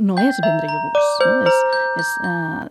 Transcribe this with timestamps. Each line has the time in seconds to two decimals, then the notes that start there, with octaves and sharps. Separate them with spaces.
0.17 G5 G6
0.43 E5 A#5
0.69 A#5
0.95 D5 D6
1.20 C5 G6
1.46 C5 A#5
1.73 G6
1.99 G6
2.24 G6